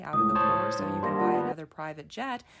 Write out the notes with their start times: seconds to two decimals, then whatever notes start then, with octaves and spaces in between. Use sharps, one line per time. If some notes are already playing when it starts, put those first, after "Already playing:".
0.13 C#2 A2 D#6
0.35 C5 C#5 A5
0.79 G2
1.03 G3 A#3 C6 A#6
1.16 F4 F#5 A5
1.35 B3